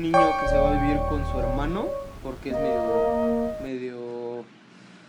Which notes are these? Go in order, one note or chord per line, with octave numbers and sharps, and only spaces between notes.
C#5 D5 G5 C#6
D#1
A#3 D#5